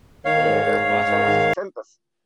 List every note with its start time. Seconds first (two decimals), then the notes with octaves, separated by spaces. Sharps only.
0.25 D#3 C#5 F5
0.45 G#2
0.65 G#2
0.86 G#2
1.06 G#2
1.26 D#3